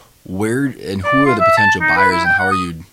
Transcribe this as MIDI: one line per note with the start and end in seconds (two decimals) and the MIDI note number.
1.05 1.22 74
1.26 1.34 65
1.40 1.54 76
1.57 1.72 81
1.81 1.97 63
1.97 2.09 71
2.11 2.23 64
2.25 2.36 79
2.39 2.48 78
2.52 2.64 87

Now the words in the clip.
where and who are the potential buyers, and how are you